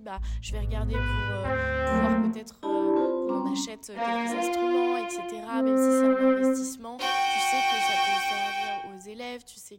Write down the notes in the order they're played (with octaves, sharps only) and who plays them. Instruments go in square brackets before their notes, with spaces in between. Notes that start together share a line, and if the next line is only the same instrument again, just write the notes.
[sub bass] A1
[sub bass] A1 [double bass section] G#2 B2
[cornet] B4
[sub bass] D2 [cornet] C4
[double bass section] F#3 A3 A#3
[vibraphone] D4 E4 G4 D5 A5 B5
C4 F4 B4 C5
G3 C4 C#4 A#5 D6
[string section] A#3
F4
[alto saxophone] C4
[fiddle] F#4 G5